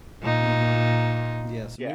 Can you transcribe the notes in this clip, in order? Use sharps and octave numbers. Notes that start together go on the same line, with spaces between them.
A#2 D#4